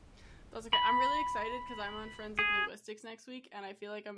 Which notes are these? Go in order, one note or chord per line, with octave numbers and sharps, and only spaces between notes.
B5
G#4